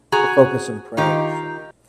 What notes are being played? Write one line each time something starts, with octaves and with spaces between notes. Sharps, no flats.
F#4 G#4 A#5
D#3 D#4 F4 G4 A#4